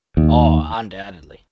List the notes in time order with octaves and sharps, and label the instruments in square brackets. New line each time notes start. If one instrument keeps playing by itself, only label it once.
[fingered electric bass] D#2